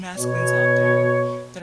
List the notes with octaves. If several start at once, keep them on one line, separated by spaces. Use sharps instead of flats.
B2 C#5